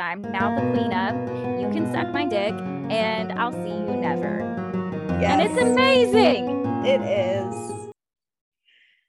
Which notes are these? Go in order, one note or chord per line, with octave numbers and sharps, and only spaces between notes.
A#3
A#3
B2
A#3
A#3
B2
B2
B3
G#3
B2
F4
F4
A#3
F#3
C#3
A#3
F#3
F#3
D#4
F3
G#3
B3
F3
G#3
A#3
F#3
F#3
D#3
F2
F#3
D#4
B3
B3
B3
B3
B3
C#4
A#2
G#3
F4
A#2
A#2
G#4
G#4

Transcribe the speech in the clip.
I'm now the queen of. You can suck my dick and I'll see you never. Yes. And it's amazing. It is.